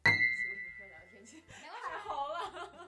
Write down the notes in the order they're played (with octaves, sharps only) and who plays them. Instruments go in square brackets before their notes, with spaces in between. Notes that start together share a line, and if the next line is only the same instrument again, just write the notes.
[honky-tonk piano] B6 C7